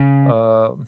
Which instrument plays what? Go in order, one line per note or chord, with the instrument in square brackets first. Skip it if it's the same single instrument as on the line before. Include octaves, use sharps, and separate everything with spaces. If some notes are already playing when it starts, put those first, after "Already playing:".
Already playing: [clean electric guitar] C#3